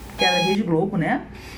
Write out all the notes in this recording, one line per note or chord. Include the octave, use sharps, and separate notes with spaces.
G#5